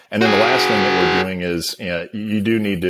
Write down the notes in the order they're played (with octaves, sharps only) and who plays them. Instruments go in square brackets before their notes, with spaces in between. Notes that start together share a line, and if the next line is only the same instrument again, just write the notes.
[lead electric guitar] F#4 G#4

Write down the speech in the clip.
And then the last thing that we're doing is you, know, you do need to